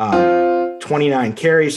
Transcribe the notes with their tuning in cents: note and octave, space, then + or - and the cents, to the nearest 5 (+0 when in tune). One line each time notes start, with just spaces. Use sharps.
C4 +0 F4 +0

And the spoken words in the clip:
Um, 29 carries.